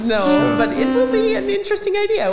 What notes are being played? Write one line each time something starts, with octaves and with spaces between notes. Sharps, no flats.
D4
C4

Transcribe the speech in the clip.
No, sure. but it will be an interesting idea.